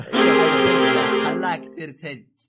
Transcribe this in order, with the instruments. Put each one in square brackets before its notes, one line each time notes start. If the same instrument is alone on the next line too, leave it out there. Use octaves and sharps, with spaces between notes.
[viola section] A3 C4 G4 G#4 A#4